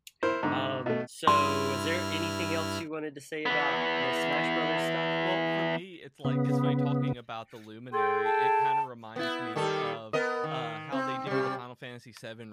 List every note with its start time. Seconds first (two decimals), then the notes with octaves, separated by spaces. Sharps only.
0.23 E4 A#4 C5
0.43 G#2 D3
0.86 B2 A3
1.27 G2 E4 C6 F6
3.46 E3 B3
6.25 C#3 B3
7.93 G#4 A4 G5 C6
8.24 A5
9.16 B3 E4
9.56 D#3 G3 A4
10.13 B3 A#4 D#5
10.44 D#3
10.92 C4
11.27 C3 G3